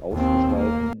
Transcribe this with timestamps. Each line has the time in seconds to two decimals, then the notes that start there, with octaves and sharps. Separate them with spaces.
0.13 D#2 C4
0.55 A#3